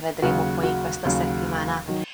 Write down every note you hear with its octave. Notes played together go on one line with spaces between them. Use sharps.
D#2 C#3 F#3 F#4
F#4
D#2 C#3 F#3
D#3 F#3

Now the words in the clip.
vedremo poi in questa settimana.